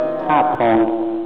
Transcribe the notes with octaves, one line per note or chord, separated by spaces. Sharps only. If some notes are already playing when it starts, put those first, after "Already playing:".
Already playing: C3 D#3 D#5
F#3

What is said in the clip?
คาบทอง